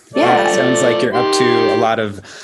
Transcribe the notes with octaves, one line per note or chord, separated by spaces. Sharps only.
F3 A3 D5
D#3 G4 C6